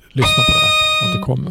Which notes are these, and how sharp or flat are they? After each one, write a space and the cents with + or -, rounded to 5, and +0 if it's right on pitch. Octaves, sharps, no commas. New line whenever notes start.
D#5 +0 D#6 -10